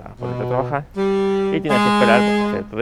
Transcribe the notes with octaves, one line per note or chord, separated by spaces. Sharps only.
B2
G3
G#3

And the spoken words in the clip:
a ponerte a trabajar y tienes que esperar pues hacer todo